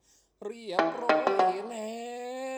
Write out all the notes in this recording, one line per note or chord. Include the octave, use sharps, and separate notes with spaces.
E3
D#3
G3
F#3